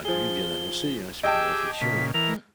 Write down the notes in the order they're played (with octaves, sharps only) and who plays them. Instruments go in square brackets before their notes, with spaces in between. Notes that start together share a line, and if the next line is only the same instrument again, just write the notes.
[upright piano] F3 G#4 [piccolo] G7
[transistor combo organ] G4 G#4 D6 [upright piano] D#5 G5 A5 [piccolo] E6
[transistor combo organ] A#2 C#3 [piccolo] B6
[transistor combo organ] E3 A#4 [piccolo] F7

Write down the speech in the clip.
République vient d'annoncer, hein, c'est une réflexion euh, mm.